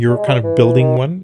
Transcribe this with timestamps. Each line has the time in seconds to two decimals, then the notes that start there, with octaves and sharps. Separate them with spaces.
0.08 G3
0.17 G#3
0.26 G3
0.43 E3
0.79 D#3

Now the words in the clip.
you're kind of building one